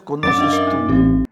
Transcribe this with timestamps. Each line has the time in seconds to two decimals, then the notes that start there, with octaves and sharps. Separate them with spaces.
0.23 F#2 C#4 D5 D6 A6 D7
0.38 D4 D#5 F5
0.53 A#4 E5
0.67 D#4
0.89 A1 C4 G4